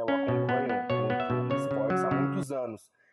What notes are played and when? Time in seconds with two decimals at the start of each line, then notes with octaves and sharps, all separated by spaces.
0.08 C#4
0.28 B2
0.49 B3
0.69 B3
0.90 B2 C#5
1.10 B3
1.20 E5
1.30 B2
1.50 C#3 C#5
1.71 C#3
1.90 F#3
2.11 C#3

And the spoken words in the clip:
Eu acompanho muito esportes há muitos anos.